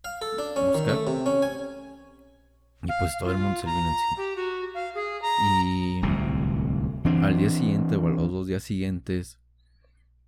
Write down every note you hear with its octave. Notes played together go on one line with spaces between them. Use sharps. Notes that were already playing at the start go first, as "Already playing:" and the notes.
F5
A4
D4
C#4
D#3
A3
C3
C#4
G#5
F5
F4
A#5
G4
F#4
F5
G#4
A#5
D1 C2 C3
E3 C4 D4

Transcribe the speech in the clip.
buscar. Y pues todo el mundo se le vino encima. Y al día siguiente o a los dos días siguientes